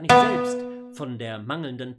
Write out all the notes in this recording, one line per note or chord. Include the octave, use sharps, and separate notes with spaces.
B3